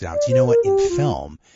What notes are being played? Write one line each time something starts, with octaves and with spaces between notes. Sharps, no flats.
D5
C5
A#4
G4
F4